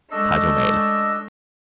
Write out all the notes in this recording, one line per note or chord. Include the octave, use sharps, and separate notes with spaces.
G#3 A3 D4 D#5 E6